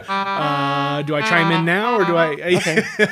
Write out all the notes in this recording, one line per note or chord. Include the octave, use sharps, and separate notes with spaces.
G3
G3
C#4
A3
G3
F#3
B3
G3
B3